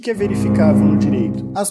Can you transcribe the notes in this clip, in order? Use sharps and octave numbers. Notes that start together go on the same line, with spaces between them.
C2 G#2